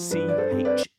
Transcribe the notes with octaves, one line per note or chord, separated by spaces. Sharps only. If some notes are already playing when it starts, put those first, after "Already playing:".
Already playing: F3
G2 B4
D5
A4 C5
C4
B4 D5